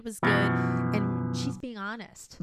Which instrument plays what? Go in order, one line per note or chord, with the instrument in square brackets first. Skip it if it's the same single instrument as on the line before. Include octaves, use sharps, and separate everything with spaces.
[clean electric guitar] F#2 B2 E3 F3